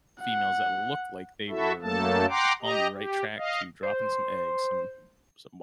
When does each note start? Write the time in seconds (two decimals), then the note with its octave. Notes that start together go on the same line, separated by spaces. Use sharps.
0.22 F#5
1.50 E4 F#4 A4 E5
1.82 F#2 F#3 A3 A#3 A4 A5
2.29 F#5 G5 A#5 C6 D6
2.62 G4 D#5 A#5
2.94 G4
3.37 D#5 F5
3.83 C5